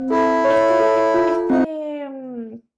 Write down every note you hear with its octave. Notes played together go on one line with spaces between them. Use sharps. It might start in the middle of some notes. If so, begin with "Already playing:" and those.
Already playing: C4
E4 A4
C#5
A4
F4
C4 D#4